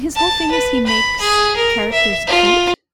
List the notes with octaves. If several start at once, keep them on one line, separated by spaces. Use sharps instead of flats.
A5
B4
B5
G#4
A#4
E5
F4